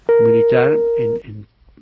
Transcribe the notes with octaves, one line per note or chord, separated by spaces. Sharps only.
A#4